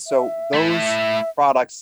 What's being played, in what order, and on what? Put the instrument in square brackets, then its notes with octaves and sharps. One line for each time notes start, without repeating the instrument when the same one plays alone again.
[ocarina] E5
[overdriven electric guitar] A3 E4
[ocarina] E5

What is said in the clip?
so those products